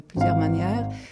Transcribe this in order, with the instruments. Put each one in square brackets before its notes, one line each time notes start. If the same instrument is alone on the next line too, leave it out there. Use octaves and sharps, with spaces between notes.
[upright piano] G#1 F5